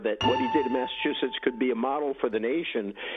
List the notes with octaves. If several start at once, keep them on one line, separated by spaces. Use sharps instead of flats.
A5 F7